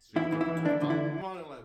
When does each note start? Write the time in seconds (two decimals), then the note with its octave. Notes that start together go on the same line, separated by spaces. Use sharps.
0.16 E2 E4
0.32 E3
0.41 E4
0.48 E3
0.65 D2 D4
0.82 D3
0.90 E4